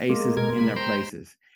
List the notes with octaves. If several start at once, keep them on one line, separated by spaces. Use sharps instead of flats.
G#3 A#3
B2 G#3 A#4 G#6
B5
C5 G5 A#5 C6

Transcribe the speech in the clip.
aces in their places.